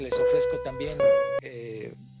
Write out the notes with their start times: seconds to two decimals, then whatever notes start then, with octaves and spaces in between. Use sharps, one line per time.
0.12 B4
1.00 C#5